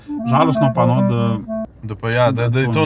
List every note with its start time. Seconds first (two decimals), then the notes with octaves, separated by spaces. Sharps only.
0.08 D4
0.18 A3
0.23 A#3
0.39 C4
0.54 A3
0.74 F3
0.94 G3
1.14 G3
1.44 A3